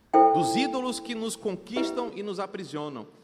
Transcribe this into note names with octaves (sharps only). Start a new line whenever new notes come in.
E4 A4 C5 E5 G5
E4 G4 B4 E5